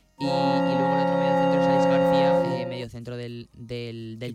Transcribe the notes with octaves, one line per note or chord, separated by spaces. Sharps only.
F3 C#4 A#5